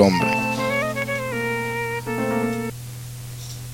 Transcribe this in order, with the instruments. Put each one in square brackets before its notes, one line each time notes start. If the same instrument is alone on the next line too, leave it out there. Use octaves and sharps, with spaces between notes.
[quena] A#5
[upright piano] A3 C4 [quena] A5
[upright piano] A3 C4
[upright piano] A3 C4 [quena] C5
[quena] C#5
D#5
C#5
C#5
C5
[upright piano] A#3 [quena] A#4
[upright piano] A#3 [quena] A4
[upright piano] A3 C4
A#3
A#3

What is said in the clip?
Hombre.